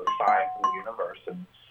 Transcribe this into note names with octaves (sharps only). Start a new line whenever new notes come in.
C6
F#5
C6